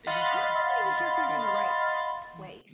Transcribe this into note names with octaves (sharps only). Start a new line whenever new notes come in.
D#5 F5 F#5 B5 C6 A6